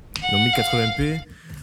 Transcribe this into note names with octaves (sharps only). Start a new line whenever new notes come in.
F#5
F5